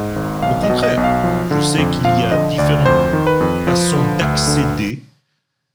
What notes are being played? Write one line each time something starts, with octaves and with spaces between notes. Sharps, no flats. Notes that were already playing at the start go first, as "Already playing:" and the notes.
Already playing: G#2
G#1
B1 F5
D#5
B2
D#5
B1
F5
F3
D3
F2
F3 F5
D3 D#5
D2 D5
F2 C5
D#3
B4
F2
F3
D3
D2
D3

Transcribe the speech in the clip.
Au contraire, je sais qu'il y a différentes façons d'accéder.